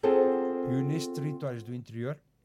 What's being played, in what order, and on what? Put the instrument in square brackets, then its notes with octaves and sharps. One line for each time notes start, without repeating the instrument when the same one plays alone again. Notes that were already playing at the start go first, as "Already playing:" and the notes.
[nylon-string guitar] B3 C4 F4 G#4 A4 C5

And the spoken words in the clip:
e nestes territórios do interior,